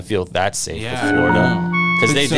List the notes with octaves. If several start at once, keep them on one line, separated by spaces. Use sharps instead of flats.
G#3 D4 F#5
F3 A#5
C#6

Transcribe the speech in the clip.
feel that safe Yeah, with Florida. Because they so-